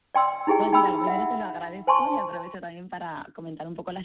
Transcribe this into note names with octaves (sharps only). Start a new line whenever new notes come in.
D5 G5 C6 E6
D#4 E4 G4 G#4 G5
D#4 G5 B5 E6
E5 F#5
C5 G#5 A5 C6 C#6